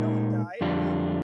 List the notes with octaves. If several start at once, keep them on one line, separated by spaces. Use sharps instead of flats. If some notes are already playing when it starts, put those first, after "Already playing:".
Already playing: A#2 G#3 D#4 A#4
F2 D3 G3 D4 F4